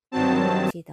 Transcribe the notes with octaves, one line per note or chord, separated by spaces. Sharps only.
G2 D#3 F#3 C4 A5